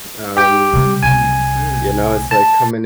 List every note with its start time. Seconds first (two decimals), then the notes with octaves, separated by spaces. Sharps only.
0.37 G4 G5
0.73 C3 G3
1.03 C2 C3 G#5
2.31 A5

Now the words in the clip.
Um, Mhm. you know, it's like coming